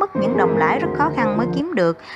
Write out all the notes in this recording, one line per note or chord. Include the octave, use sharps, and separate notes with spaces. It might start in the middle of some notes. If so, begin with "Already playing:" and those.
G#1 C5
A#4
G#1 G#4
A#4
G#2
D#3
D2
D2
D3 C5
F3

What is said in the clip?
mất những đồng lãi rất khó khăn mới kiếm được.